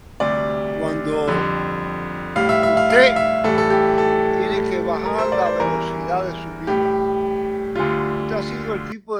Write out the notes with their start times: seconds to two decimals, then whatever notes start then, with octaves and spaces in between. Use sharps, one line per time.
0.20 D2 C3 G3 D5
1.28 F2 D3 G3
2.36 A2 G3 F5
2.49 E5
2.63 E5
2.77 F5
2.90 F5
3.16 E5
3.44 A2 E3 G3 A4
3.58 A4
3.70 G4
3.98 A4
4.52 A2 G3
5.06 A#4
5.18 C5
5.32 D5
5.46 C5
5.59 E2 E3 G3 A#4
6.67 A2 G3 G4
7.75 D2 D3 G3 F4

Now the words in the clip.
Cuando usted tiene que bajar la velocidad de su vida, y usted ha sido el tipo